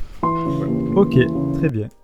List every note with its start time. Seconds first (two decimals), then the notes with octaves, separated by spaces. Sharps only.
0.23 E3 C6
0.45 C#3
0.67 D#2
0.90 D#2
1.13 E3
1.35 C#3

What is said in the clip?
Donc voilà. Ok, très bien.